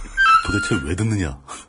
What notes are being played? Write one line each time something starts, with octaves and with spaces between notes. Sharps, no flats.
G6
E6
F6